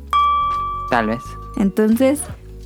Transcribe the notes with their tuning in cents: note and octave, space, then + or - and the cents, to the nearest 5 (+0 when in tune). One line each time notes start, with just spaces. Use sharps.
D6 -20